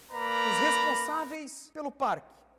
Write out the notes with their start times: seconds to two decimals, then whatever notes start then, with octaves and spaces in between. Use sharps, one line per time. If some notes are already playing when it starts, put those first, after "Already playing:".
0.12 A#3 B4 D5 A#5 B5